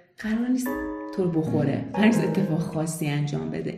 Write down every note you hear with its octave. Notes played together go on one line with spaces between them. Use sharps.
D#4 G#4 C#5 B5 A6
A#2 G#3 B3 C#4
B4 C#5 G#5 A#5
D#3 E3 G3 G#3 A#4 C5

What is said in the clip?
قرار نیست تو رو بخوره. قرار نیست اتفاق خاصی انجام بده.